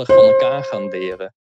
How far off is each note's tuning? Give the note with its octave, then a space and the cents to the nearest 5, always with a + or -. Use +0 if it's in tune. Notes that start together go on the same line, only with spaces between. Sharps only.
C5 +25